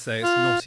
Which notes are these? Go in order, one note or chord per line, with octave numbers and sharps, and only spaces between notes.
F4